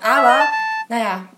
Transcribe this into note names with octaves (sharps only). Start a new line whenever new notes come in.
E5
E5
D#5
A5
A5